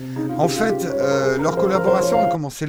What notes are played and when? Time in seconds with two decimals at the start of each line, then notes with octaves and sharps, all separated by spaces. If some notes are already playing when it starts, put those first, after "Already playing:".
Already playing: C3
0.16 C#3 D#4
0.29 F4
0.42 C#3 G4
0.56 F4
0.69 C#3 G4
0.90 C#5
0.95 G3
1.01 C5
1.11 A#4
1.21 C#3 G#4
1.39 A#4
1.48 F3
1.57 C5
1.75 F3 A#4
1.87 C5
2.01 F3 C#5
2.14 F5